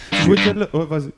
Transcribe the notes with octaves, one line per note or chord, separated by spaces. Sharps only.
G2
G2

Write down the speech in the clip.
Tu jouais quelle. Ouais, vas-y.